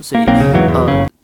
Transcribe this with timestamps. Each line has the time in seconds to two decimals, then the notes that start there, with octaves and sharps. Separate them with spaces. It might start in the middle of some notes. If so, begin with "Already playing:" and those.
0.15 A#3
0.27 B1 F#3 A#3 C4
0.40 F1 C#3
0.53 E2 G#2 E3 F#3
0.68 E2
0.88 F#1 C#3